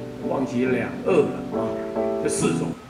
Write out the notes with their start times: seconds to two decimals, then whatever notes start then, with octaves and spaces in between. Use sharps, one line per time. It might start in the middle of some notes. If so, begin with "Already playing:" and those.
Already playing: B2 G3 D4 A4
0.22 B2 G3 D4 A4
0.66 C#3 F#3 B3 D4
1.09 C#3 F#3 B3 D4
1.52 A3 E4 G4 C#5 E5
1.95 A3 E4 G4 C#5 E5
2.38 C#3 E3 B3